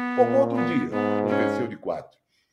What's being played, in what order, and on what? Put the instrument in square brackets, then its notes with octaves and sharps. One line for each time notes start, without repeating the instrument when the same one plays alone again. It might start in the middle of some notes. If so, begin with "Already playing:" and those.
Already playing: [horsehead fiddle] B3
[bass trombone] A#2
[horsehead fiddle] B3
[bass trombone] G#2 [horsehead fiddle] B3
[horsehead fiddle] C#4